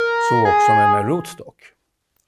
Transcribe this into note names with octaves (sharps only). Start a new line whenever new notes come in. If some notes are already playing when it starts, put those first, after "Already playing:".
Already playing: A#4
G#4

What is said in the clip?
Så också med, med Rootstock.